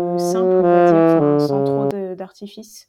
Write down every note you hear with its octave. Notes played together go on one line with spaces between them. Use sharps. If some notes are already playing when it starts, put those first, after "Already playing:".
Already playing: F3
F#3
F3
E3
D3
C#3